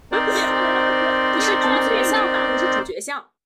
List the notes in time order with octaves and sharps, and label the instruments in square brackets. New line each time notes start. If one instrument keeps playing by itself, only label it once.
[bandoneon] C4 D#4 A#4 C5 D5